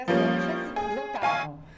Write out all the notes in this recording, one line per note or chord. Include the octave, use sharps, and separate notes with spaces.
F3 G3 A#3 C#4
G#4
B1 F5 G#5 C#6